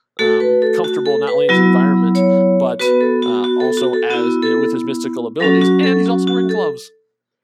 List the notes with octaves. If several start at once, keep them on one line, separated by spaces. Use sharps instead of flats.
A3 F#4 A4
B4
A4
F#4
A4
B4
F#3 B3 E4 F#4
C#5
B3 F#4 B4
A4
F#4
F#4
A4
F#4
A4
B3 E4 F#4
A4
F#3 C#4 F#4 A4
F#4
A4
F#4
F#4
A4